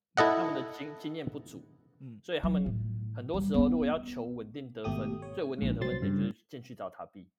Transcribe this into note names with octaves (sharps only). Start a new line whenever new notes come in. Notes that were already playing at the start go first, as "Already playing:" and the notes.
E4 A4 D#5 F#5
F#3
A2
F#3 G3
B3 C#4
G#1 B2 A3 G4 D#6
C#5
A#1 G#2
C2 F#3 C4 C6 A6
G2 C#3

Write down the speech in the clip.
对、嗯，他们的经经验不足，嗯，所以他们。很多时候，如果要求稳定得分，最稳定的得分点就是进去找塔壁。